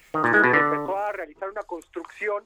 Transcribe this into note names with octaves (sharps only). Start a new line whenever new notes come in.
D#3
A#2
G#3
B2
D3